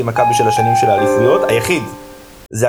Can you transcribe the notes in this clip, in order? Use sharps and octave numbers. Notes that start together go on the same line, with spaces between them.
G#5
G5
D4 G4 C5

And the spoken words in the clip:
עם מכבי של השנים של האליפויות היחיד זה